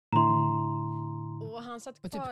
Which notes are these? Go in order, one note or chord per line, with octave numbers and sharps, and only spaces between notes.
A2 D3 E4 A#5 C6